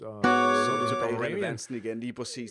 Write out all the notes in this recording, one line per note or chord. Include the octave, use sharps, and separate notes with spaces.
B3 F#4 C#5 D6